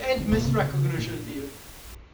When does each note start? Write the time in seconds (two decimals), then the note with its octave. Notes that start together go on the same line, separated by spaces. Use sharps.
0.18 D#3
0.32 A#2
0.45 C3
0.57 C#3
0.97 A#2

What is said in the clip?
and misrecognition theory.